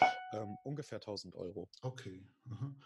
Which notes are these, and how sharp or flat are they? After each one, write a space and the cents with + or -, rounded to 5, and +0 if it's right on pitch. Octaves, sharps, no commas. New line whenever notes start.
F#5 +5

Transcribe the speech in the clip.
ähm, ungefähr 1000 Euro. Okay, Aha.